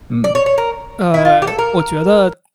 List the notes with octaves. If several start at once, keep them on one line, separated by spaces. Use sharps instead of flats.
D5
C#5
C#5
A#4
E4
F4
G4
A4
A#4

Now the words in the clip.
嗯呃，我觉得